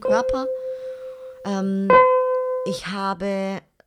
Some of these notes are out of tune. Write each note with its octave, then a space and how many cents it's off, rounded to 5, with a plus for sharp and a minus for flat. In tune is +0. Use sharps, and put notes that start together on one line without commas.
C5 -20
C5 -45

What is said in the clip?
Körper. Ähm, ich habe